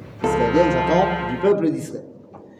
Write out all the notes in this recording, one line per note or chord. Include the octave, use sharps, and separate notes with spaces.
C#2 F3 A4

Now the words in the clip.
Israélienne, j'entends, du peuple d'Israël.